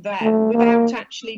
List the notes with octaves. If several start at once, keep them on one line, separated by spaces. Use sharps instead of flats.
A3
A#3